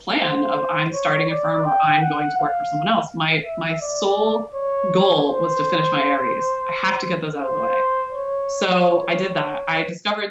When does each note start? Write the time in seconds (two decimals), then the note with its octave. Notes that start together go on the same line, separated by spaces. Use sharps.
0.22 C5
0.93 C#5
1.30 D5
1.66 G5
2.01 F#5
2.38 F5
3.45 E5
3.81 D5
4.54 C#5
5.26 C5
7.42 C5
8.13 C#5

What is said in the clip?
plan of I'm starting a firm or I'm going to work for someone else. My my sole goal was to finish my AREs. I have to get those out of the way. So I did that. I discovered